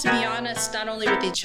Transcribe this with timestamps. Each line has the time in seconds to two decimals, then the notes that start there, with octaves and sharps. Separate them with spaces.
0.05 B2 B3 F#4 G#4 A#4 G#5
0.56 A3
1.06 B3 C4 E4 G4 A4 A#4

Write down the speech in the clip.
to be honest not only with each